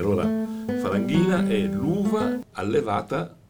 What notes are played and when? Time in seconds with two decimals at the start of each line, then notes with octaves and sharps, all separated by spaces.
0.23 A3
0.69 B3
0.92 G3
1.14 F#3
1.37 G3
2.05 A3
2.20 B3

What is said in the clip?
Allora, falanghina è l'uva allevata